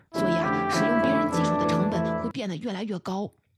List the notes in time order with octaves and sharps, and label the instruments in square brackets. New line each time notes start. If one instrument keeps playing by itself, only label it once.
[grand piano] F2 D3 A3 C#4 [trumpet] E4
[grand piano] F2 D3 A3 C#4 [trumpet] G4
[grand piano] F2 D3 A3 C#4 [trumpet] E4
[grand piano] F2 D3 A3 C#4
[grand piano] F2 E3 A3 [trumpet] D4
[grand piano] F2 E3 A3
[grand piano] F2 E3 A3 [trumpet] E4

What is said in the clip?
所以啊，使用别人技术的成本会变得越来越高。